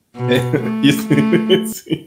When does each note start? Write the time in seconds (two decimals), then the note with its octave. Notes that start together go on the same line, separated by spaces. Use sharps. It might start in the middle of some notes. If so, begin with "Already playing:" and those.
0.16 B2
0.62 A3
1.08 A3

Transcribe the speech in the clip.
É, isso.